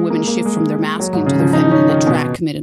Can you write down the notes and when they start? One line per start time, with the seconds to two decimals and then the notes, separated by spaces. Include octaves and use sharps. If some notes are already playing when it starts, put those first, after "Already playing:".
Already playing: G#3
0.10 A#3
0.27 A#3
0.45 G#3
1.00 F#3
1.13 G#2
1.26 C#3
1.39 F3
1.53 D#4
1.71 C#4
1.89 D#3
2.07 B2